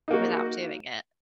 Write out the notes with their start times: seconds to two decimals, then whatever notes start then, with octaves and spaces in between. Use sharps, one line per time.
0.08 D#4
0.11 A#3
0.13 F#4